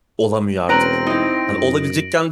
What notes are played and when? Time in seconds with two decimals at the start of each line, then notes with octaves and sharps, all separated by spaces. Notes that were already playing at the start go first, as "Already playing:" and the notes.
0.69 E1 C4 C#4 B4 A#5 A#6 D7 F#7
1.07 D#4 E4
1.49 F#2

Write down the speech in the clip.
olamıyor artık. Hani olabilecekken